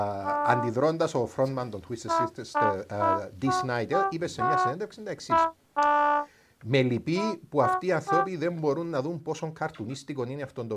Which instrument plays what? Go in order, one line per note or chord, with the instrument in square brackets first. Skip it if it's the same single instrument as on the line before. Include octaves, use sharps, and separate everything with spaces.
[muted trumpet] D4
E4
D4
E4
F#4
G4
F#4
E4
D4
E4
F#4
G4